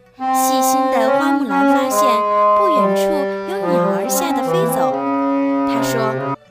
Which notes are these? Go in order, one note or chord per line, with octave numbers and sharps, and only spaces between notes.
C4
C#4
C#4
C4
G#3
G3
F3
G3
C4
C#4
C4
E3
A#3
C4
C#3
C3
C#3